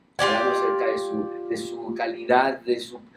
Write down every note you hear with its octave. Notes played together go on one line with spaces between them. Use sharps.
F4 G4 D5 G#5